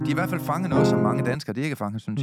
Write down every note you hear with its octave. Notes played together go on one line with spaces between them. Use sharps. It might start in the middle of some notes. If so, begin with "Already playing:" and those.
Already playing: C3 D#3
C3 F3 G#3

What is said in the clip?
De er i hvert fald fanget noget, som mange danskere det ikke er fanget, synes